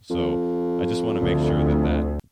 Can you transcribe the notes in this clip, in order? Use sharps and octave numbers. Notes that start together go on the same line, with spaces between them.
F2
D2